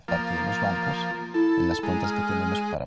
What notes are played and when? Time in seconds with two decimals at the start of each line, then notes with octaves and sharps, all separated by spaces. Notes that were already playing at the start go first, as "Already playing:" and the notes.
0.08 F3 A#3 A6
1.34 E4 A4
1.83 G#3 A#5
2.04 F6